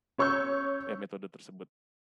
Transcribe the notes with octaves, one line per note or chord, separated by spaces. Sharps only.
C#4 C#5 C#6 E6 G6